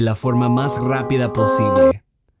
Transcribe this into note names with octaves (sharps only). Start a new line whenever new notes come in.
G#3
B2
G4
C4
C4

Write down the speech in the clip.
la forma más rápida posible,